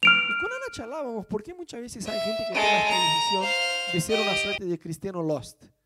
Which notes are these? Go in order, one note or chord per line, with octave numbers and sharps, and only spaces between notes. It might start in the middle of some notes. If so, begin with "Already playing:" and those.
F6 D7 F7
E5
G#3 A4
A#5
C5 F5
G4 D#5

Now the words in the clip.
Y con Ana charlábamos, ¿por qué muchas veces hay gente que toma esta decisión de ser una suerte de cristiano lost,